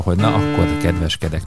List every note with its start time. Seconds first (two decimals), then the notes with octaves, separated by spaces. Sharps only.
0.18 D3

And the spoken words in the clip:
hogy na akkor kedveskedek